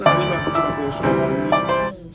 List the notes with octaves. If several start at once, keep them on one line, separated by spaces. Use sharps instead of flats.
E1 D2 D3 D5 D6
E5 E6
D2 C3 E3 G3 C4
D5 D6
C5 C6